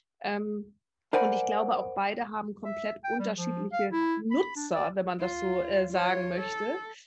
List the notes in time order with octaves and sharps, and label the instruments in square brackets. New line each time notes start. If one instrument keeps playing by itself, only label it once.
[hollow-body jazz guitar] A#4 C5 D5 F#5 G#5 B5
[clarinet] E5
G5
G3
F3
F5
E4
B5
D4
D5
[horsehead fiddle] F4
F4 C#5
A4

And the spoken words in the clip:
Ähm, und ich glaube, auch beide haben komplett unterschiedliche Nutzer, wenn man das so äh, sagen möchte.